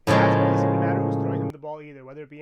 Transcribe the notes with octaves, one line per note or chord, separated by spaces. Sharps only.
A2 C#3 F3 G#3 A#3